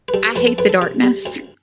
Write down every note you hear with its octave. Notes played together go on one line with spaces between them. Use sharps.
B4
G3 A4
F2 B4
A4
F2 B4
A4
C3
G3
D2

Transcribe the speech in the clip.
I hate the darkness.